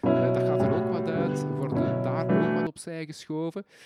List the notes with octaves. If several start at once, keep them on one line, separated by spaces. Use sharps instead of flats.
B2 F#3 C#4 E4
A2 G3 C#4 F#4
D3 G3 B3
B2 F#3 C#4 E4
E3 A3 D4 F#4